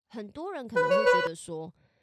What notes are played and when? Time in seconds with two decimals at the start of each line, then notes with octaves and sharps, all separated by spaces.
0.76 B4
0.90 C#5
1.06 B4